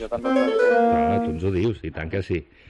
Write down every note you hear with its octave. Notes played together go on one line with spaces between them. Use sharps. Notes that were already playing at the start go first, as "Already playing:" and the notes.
C4
C#5
A4
B4
A#3